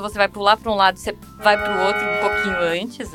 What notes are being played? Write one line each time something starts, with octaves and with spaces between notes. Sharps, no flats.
G#3 C#4 D#5 F#5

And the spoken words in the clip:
você vai pular para um lado, você vai para o outro um pouquinho antes,